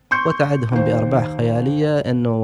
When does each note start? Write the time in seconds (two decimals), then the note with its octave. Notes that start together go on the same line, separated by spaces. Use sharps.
0.11 C6 C#6 G6 C#7
0.72 D#2 C5